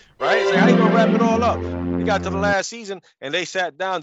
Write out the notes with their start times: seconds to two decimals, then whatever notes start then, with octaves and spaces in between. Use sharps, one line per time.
0.18 G4 C5 D5 F5 B5
0.51 F3 G3 A3 A#3 C4
1.31 F2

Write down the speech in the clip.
right? It's like, how you gonna wrap it all up? They got to the last season and they sat down.